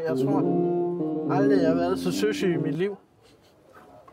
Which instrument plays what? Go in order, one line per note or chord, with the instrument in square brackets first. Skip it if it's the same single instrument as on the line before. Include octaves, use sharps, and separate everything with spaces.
[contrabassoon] C3
C#3
D#3
F3
D#3
D#3
C#3
F2
G2
F3
C#3